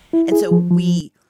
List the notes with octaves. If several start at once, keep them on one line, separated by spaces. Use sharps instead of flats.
E4
G#4
F3
F3